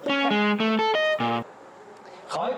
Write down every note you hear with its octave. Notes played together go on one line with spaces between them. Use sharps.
C#4
G#3
A3
A4
D#5
A#2